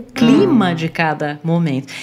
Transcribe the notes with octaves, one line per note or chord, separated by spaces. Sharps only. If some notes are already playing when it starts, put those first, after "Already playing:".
C4
D#3
A3
G#3
C3